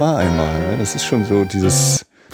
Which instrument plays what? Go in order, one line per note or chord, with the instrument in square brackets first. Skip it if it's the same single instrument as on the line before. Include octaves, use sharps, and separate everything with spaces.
[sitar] D#2 A#4 [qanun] F#5 [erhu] G5
[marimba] C#3 [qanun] F3 B3 C4 [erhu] D5